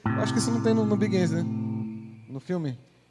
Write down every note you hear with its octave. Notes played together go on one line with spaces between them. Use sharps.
A2 C3